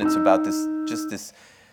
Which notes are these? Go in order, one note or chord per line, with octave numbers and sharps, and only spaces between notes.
D#4 E6